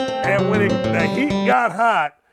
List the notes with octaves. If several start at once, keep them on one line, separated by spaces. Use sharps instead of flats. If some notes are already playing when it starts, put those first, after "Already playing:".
Already playing: C4 G5
A3
C3
F#3
A2
C4
A2
G3
D2
G3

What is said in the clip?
And when it, the heat got hot,